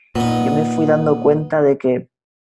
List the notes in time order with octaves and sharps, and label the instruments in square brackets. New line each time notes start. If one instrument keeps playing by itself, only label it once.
[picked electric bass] A#2 [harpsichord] B3 D#4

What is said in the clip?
Yo me fui dando cuenta de que